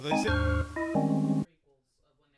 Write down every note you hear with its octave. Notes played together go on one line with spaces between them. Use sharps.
G#3 C4 D#4 G#5
D#2 G#2 D4 C5 C#6 F6
E4 D#5
D#3 G3 G#3 C4 C#4